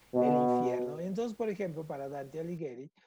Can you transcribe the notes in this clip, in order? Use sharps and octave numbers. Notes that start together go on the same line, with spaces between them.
B2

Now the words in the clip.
el infierno. Entonces, por ejemplo, para Dante Alighieri,